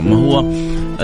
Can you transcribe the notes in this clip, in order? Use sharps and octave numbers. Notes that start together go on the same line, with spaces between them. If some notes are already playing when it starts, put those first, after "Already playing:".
E3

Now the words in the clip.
ما هو